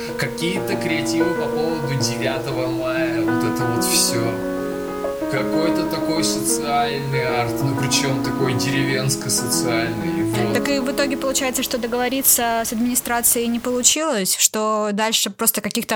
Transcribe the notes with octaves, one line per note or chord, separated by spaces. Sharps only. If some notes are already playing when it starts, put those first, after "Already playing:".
Already playing: A#3
B4
A#3
A#3
A#2
A#2
E4
E4
B4
A#3
A#3
A#3
B4
A#2
E4
A#3
E4
E4
E4
E3
E4
B3
E4
B3
F#3
F#3
C#4
F#3
C#4
G#4
G#4
G#4
C#5
D#4
G#3
D#4
D#4
D#4
D#4
G#3
E4
A#3
A#3
A#4
A#3
A#4
A#2
E4
C#3
B3
C#3
C#3
B3
F#3
C#3
E4
G#3
E3
G#3
B3
E3
E3
E3
E3
E4
G#3
C#4
G#3
G#3
E4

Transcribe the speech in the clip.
какие-то креативы по поводу 9 мая, вот это вот все какой-то такой социальный арт, но причем такой деревенско-социальный. Вот. Так и в итоге получается, что договориться с администрацией не получилось, что дальше просто каких-то